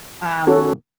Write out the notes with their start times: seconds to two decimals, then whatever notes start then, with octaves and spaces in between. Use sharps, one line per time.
0.47 C#4 F#4 A4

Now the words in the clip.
Um,